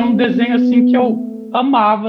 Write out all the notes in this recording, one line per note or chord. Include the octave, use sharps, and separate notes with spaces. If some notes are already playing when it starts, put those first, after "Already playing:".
Already playing: C4
B3
A3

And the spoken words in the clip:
um desenho assim que eu amava,